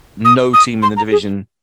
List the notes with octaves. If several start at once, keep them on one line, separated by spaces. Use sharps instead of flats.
D#6
D#6
C6
A#5
G#4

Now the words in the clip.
no team in the division